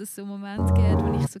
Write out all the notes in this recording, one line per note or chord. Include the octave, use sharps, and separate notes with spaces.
F1 F#2
D#2 C#3